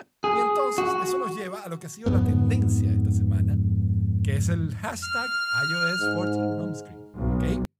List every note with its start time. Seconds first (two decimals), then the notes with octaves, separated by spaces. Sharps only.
0.24 G#4
0.78 F#4
2.06 F2 G#2 B3
5.02 F6
6.00 G#2
7.15 B1